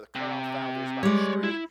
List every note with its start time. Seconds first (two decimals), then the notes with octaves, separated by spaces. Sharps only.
0.15 C3
1.03 G3 G#3 C#5 D5
1.43 E4